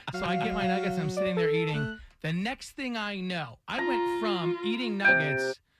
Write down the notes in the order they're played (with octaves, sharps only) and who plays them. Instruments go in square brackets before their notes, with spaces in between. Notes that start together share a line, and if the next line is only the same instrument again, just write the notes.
[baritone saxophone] F#3 [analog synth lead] F5
[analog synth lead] D5
A4
[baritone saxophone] A3 [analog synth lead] F#6
[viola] F4 [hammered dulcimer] A#5
[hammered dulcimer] C3 G5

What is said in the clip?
So I get my nuggets. I'm sitting there eating. The next thing I know, I went from eating nuggets